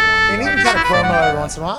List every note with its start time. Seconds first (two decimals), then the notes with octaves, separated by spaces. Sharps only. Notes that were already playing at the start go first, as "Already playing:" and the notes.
Already playing: A4
0.46 G4
0.56 G4
0.65 F#4
0.75 E4
0.84 B4
0.93 D5
1.03 F#5
1.13 G5
1.22 F#5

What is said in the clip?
one. And he can cut a promo every once in a while.